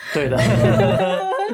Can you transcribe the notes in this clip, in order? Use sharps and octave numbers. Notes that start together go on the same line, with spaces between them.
F1 A#1 E3 F3 A3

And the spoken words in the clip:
对的。